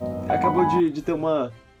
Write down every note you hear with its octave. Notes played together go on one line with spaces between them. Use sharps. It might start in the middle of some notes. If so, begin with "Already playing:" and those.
Already playing: G#1 F#2 F#3 B3 D#5
F#5
B5
G#5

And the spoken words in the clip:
acabou de, de ter uma,